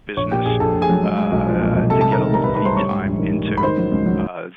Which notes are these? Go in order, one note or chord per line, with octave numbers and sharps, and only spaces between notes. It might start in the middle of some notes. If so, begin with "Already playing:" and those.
A#1 C#5 C#6
A#2 G4 G5
A#1 G#4 G#5
A#1 A4 A5
A#1
G#4 G#5
F#3
G#3
G#3
B1
F3
A#2
B1
C3 A4 A5
G3 A5
A#4 A#5
D#3
G3 A#4 A#5
B4 B5
C2
B4 B5
G3 C5 C6
G3 C#5 C#6
G#2
A#1
D#3
G3
G#2
B5
D#3 C5 C6
F#3
C#2
F#3